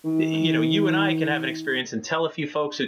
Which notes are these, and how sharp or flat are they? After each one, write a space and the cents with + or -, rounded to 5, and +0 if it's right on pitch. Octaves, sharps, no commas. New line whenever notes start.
D#3 +45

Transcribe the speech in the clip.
You know, you and I can have an experience and tell a few folks who